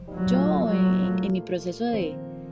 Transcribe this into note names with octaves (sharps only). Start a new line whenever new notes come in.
F#3
F#3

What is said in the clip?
Yo en, mi proceso de,